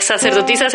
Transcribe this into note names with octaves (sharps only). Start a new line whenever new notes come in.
C4